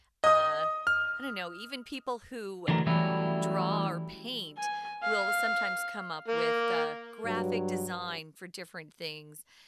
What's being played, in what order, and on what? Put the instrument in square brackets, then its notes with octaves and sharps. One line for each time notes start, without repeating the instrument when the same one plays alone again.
[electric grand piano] D#5 D#6
F6
[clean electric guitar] D3 E3 F#3 A3 A#4
E3 F#3 G3 A3 C#4 E4
[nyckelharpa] G#5
F5
[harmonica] A#3
[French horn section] G2 F#3